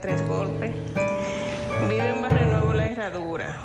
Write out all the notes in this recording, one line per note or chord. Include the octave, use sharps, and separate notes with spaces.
A2 D#3 C#4
G3 G#3 G4 D5 B5 D#7
A2 C#5 D6
A#3 C#4 G5
E2 A2 C3 D#3